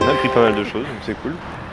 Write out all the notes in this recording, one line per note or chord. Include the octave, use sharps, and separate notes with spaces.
G4 C5